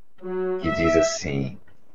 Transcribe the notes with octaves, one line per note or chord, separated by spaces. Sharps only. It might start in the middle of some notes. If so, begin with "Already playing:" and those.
F#3
E5